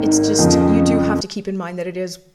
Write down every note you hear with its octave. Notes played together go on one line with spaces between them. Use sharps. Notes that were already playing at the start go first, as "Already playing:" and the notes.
Already playing: G#1 G#2 D#3 A#3
F2 C#3 F3